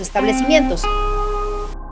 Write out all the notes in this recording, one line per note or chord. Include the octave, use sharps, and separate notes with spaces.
C4
G#4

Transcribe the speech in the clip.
establecimientos.